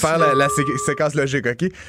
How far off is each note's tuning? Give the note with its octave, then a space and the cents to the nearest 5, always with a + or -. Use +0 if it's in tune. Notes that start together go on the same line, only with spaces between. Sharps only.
G#4 +0 D6 +0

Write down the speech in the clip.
faire la, là. la sé- séquence logique, OK?